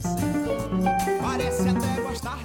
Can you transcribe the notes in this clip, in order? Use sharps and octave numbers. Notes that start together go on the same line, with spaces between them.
F3
D4
D4
C#5
F#3
G5
G4
E2
B4
F#3
A#3
A#4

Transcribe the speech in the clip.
sem dono. Parece até gostar